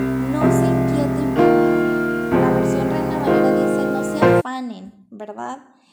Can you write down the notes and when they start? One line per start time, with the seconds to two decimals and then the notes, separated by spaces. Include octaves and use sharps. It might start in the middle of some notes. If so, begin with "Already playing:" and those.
Already playing: C2 C3 G3
0.41 C2 C3 F3 G#3
1.36 D#3 A#3 F4
2.31 C#2 C3 F3 G#3 C4
3.27 D#3 G#3 C4 F4
4.22 A#2 F3 A#3 F4 C5